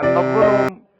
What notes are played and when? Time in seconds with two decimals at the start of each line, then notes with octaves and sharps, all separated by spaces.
0.02 C3 D5
0.42 D#5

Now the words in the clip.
أن الظلم